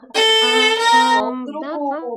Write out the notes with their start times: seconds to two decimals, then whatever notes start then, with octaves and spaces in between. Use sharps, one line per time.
0.15 A4
0.80 A#4